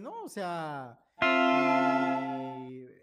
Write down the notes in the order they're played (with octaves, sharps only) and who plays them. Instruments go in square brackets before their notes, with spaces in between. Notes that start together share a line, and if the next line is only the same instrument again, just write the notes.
[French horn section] C4 [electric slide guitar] F4 [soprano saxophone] E5 [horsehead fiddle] F5 A5